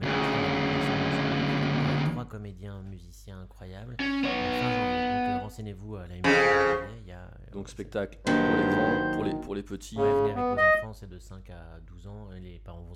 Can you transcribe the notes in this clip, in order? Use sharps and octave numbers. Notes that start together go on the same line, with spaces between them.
D2 C#3
C#4
B3 C#5
F2 C#3
G2 D#3 F#3 A#3 D4 F#4 C5
C#3
B3
D#5